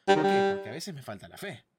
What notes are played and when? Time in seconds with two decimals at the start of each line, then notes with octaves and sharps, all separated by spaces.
0.09 G3
0.16 D#3
0.23 G3